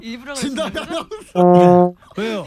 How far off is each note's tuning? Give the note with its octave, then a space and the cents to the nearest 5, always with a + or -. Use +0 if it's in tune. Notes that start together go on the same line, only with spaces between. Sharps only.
F3 +30